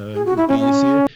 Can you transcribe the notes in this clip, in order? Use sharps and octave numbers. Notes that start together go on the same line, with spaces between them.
G#4
F#4
E4
C#4
C#4